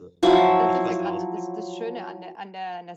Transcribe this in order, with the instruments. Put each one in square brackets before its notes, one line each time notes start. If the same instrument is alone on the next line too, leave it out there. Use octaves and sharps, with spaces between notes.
[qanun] F3 F#3 E4